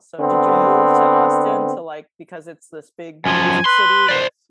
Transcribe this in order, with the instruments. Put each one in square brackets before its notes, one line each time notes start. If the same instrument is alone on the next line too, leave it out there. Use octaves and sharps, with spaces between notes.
[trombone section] D3 B3 C4
[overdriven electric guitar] F#2 F3 [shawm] G#5
[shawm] B4 [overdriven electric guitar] C6
[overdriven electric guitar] C5 D5